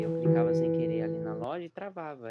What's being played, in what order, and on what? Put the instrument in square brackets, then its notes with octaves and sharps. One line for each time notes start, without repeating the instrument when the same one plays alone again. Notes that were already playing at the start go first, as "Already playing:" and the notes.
Already playing: [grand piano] E3
E3